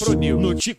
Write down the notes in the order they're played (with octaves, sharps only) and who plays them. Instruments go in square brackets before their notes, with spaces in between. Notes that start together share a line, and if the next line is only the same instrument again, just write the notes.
[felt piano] D#2